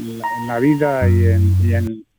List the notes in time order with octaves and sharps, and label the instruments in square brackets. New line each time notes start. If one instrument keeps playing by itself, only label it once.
[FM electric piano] A#5
F#2